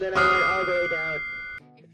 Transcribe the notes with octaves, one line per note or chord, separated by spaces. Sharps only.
D6 D#6 F6 F#6 C7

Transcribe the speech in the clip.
then I went all the way down, If